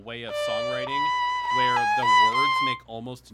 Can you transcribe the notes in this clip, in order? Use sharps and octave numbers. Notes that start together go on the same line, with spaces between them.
D5
B5
B5
G#5
B5
C6